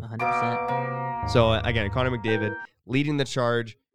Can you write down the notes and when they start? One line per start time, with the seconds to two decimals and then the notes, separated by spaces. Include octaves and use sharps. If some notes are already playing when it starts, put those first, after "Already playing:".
0.19 B2 A#3 D6
0.68 C3 A#3 C5 F#5
1.23 D#2 G#2
2.28 E4 A#4 B4 G5